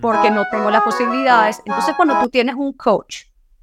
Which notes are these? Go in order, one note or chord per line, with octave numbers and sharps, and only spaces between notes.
G#3 E4 G#5
F#5
B3 F#4 E5
G#4
B3 F#4 C#5
E5
F#3 B3 E4 E5
F#3 C#4 F#4 G#5
G#3 E4 G#5